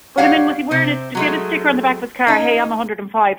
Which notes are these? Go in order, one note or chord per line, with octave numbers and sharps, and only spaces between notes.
G3 C#5 F5 F#5
C3 C4
F#3 G#3 A3
C#4 D#4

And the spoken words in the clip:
But I mean, was he wearing it? Does he have a sticker on the back of his car? Hey, I'm 105.